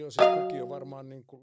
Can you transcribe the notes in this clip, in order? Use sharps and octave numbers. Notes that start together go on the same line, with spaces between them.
F#3 D#5 F5